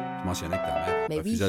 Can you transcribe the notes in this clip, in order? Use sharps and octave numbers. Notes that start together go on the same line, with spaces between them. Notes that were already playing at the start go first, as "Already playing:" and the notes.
Already playing: C3 F#3 C4 F#5
E5
F#5
E5
A4